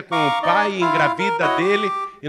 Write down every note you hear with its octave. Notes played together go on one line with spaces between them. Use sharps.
F5 A#5 C#6 D6
D#4 D5 D#5
E4 F4 F5
A#4
E4 F#4 C#5 D#5 F#5
G4 D6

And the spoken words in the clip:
com o pai e engravida dele, e